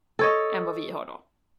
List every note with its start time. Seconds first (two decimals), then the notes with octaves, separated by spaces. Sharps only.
0.19 A4 C#5 D#5